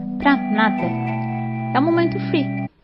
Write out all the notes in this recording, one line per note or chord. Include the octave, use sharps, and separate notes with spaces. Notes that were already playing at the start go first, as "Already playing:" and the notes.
Already playing: E3 G3 B3
E5 G5
B2 A3 E4 F#5 A5
E5 G5
B2 G3 C#4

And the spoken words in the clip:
para nada. É um momento free